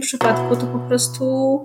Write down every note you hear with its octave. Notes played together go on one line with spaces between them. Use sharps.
B2 F#3 E4